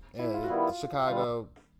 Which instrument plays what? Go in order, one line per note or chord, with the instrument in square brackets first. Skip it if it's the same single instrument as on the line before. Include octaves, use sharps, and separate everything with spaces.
[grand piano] E4
F4
F#4
[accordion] D#3 G3 B3 E4 [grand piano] F4
[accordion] D3 G3 [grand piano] F4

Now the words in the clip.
Yeah, Chicago.